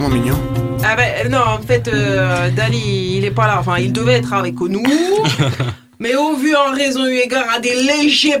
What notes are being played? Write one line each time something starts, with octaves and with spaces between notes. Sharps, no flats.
A#2 C#4
A#2
A#2
A#2
A#2
A#2
A#2
A#2
B2 C#4
B2
B2
B2
B2
B2
B2
B2
B2 B3
B2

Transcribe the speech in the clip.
mon mignon? Ah ben non, en fait, euh, Dali, il est pas là. Enfin, il devait être avec nous. Mais au vu en raison eu égard à des légers